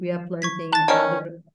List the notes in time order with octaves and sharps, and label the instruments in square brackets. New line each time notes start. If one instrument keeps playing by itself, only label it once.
[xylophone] C#6 G#6 B6
[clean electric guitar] A5 [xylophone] F#6 A6
[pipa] D#3 C#4 [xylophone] D5 D#5 C#6